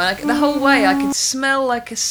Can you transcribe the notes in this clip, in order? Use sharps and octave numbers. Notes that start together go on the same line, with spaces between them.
D4
C#4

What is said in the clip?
And I, the whole way, I could smell like a.